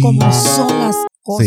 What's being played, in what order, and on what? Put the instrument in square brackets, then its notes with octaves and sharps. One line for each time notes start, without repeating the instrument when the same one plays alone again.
[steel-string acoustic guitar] B2 [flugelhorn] G#4
[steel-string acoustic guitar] C#3
D#3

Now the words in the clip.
como son las cosas.